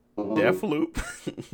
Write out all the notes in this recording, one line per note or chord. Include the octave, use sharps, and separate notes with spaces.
G#2
G2
A2
D#3
F#2